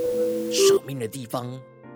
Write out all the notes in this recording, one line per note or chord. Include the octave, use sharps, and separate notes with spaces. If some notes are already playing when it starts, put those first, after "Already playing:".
Already playing: E4 B4
A3
E4
G4